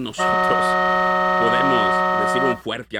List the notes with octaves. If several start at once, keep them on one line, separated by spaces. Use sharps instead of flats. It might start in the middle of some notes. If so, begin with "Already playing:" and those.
F#3 D#5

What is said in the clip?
nosotros podemos decir un fuerte